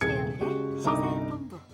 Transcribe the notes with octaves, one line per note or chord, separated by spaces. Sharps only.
D#1 C3 G#4 G#6 C#7
C#3 G#3 F#4 G4
G1 C2 D#4 A#5 D6 D#6